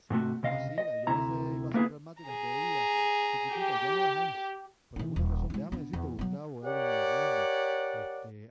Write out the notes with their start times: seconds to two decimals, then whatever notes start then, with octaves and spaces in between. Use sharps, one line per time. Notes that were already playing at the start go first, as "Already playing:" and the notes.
0.10 G#2 C3 A3 F#4
0.43 C#2 C3 D#5 F5
0.78 D#5
1.07 D2 C3 E4 A#5
1.74 A#3 B3 E4 G#4
2.22 G#4 A#5
3.52 G4
4.96 D#3 E3
5.16 D#1
5.50 G#3 E4
5.72 B3 D4
5.93 E2
6.19 F#3 B3
6.65 G4 A#4 C#5 D5 F#5